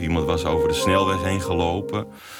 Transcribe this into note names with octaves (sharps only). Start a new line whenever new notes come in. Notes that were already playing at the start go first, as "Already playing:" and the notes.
Already playing: C#3 G#3 C4
A#4
A#4
C5
A#4
A#4